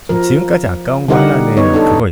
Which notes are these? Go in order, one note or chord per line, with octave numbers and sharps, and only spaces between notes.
F3 A#4
D3 G3 D#4 G4 A#4 F#5
B3 D#4 C#5
D4 D#4 A4